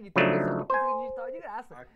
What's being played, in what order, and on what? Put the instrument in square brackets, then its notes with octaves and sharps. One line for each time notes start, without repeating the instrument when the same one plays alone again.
[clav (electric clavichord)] C#3 F3 F#3 A3 D4 D#4
C5 G#5